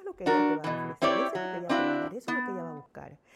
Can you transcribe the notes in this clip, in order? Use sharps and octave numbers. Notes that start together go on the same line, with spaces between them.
D4 F#4 A#4
B2 E3
C4 E4 G4 C#5 D5
F#3
C4 D4 E4 F#4 F5
B3